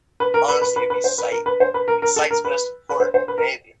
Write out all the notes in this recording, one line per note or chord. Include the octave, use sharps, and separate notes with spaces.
B4
A#4
B4
B4
B4
B4
C5
B4
A#4
B4
C5
B4
A#4
A#4
A4
A#4
B4
B4
C5
C5
B4
A#4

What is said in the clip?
honestly, it'd be sight. Sight's most important, maybe.